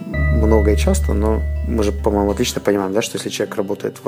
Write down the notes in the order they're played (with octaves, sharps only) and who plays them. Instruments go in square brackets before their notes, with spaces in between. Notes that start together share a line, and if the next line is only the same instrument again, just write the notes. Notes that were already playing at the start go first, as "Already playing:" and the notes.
[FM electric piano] D2 D#5 B6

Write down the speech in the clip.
много и часто, но мы же, по-моему, отлично понимаем, да, что если человек работает в